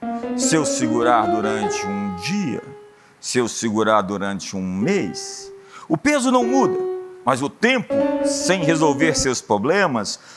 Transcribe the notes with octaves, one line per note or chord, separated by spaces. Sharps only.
A#3
B3
C4
C#4
D#4
E4
F4
G4
G#4
G4
F#4
C#4
D4
D4
C#4
D4
C#4
C#4
C4